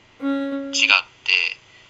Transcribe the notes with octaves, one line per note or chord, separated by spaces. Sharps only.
C#4